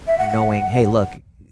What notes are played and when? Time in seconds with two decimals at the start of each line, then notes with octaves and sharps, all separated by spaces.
0.07 E5
0.18 F#5
0.29 F#5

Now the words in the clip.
knowing, hey, look,